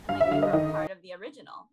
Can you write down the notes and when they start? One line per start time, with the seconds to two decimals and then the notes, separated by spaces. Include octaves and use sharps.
0.09 G2 F5
0.20 E5
0.31 D3 F5
0.42 D#5
0.53 D#3 D#5